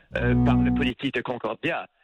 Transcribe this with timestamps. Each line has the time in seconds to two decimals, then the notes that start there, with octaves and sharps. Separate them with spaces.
0.16 B1 B2 B3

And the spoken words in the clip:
euh, par le politique de Concordia.